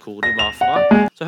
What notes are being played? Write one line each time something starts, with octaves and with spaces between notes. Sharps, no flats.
A#6
F7
F#5
D5
G#3